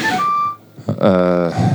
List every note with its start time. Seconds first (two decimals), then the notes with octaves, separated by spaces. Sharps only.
0.04 A5
0.11 F#5
0.18 D6